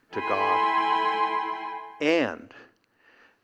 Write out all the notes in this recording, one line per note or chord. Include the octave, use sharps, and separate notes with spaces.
E4 A4 G5 G#5 B5 C6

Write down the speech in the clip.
to God, and